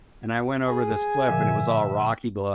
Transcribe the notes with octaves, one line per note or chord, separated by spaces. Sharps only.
G#4 G#5
A#2 D3 F3 E5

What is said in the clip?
And I went over this cliff and it was all rocky below.